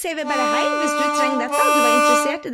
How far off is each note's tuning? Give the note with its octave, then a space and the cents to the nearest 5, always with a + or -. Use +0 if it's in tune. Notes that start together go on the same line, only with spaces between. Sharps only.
D4 +15
D4 +15